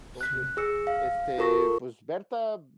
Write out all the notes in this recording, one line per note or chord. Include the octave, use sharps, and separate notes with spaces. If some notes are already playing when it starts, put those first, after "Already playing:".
F#6 B6
G#4 E6 C#7
F5
F4 A4 A#4 C#6 A#6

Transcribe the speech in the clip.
Entonces, este, pues Berta